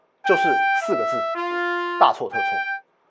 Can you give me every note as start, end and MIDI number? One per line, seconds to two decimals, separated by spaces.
0.26 0.80 79
0.82 1.35 76
1.36 2.10 65
2.34 2.77 79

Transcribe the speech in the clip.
就是四个字，大错特错。